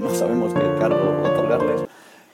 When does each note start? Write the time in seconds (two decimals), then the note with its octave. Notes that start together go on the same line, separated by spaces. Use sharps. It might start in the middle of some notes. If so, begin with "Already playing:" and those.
Already playing: A#3 C5
0.09 F3
0.33 F3
0.56 D3 C#5
0.79 F3
0.91 D5
1.03 D3
1.25 F3 C#5
1.49 A#3
1.60 C5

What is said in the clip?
no sabemos qué cargo otorgarles,